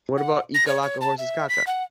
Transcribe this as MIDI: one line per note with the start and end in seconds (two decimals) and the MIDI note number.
0.18 0.41 78
0.54 0.67 94
0.67 0.81 73
0.83 0.97 73
1.01 1.15 81
1.18 1.46 76
1.49 1.64 95
1.67 1.84 78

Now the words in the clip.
what about Ikalaka horses caca?